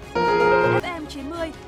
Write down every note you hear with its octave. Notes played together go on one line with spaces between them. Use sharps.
F3 A#4
G#4
F3 A#4
C5
A#2 C5